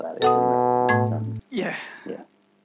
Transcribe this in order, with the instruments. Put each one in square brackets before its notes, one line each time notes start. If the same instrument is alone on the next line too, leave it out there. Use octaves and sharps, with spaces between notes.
[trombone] B2 [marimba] A4 F#5 D#6
[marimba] A2 A3 G#6